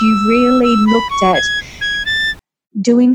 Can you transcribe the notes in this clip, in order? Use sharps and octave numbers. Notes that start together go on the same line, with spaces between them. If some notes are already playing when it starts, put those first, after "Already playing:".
Already playing: E6
E6
B5
C#6
G#6
G#6
A6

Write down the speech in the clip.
you've really looked at doing